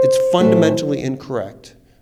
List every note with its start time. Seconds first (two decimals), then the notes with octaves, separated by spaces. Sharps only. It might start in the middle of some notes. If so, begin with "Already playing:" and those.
Already playing: C5
0.39 A2 E3 A3 C4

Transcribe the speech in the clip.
It's fundamentally incorrect.